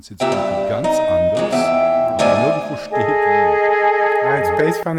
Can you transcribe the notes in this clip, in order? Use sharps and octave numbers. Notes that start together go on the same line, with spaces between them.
A#2 G4 E5 G5
G2
D#4
F2 A#2 G#3
E2 E5 G5
D#2 D3 A3 D4 C5 G#5
G#4 A4 D#5 G#5